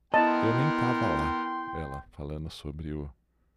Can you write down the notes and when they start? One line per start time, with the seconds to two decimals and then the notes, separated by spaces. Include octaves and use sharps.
0.14 B3 E4 A#4 D#5 G5 A5 C6